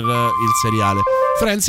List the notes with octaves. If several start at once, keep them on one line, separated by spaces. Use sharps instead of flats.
D6
C6
D6
C6
C5
D5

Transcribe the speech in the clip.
eh, il seriale. Friends